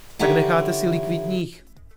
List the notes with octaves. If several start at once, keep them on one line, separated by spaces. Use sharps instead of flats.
D3 D#4 E4 G4 C#5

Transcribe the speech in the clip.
Tak necháte si likvidních